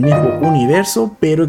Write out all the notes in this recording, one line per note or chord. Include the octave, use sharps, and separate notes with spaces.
D5
G2 D#3 A#3 F4 D#5
G5
A#5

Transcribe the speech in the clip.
mismo universo, pero